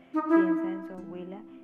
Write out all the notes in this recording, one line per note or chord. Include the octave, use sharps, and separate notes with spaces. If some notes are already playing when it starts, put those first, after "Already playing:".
D#4
E4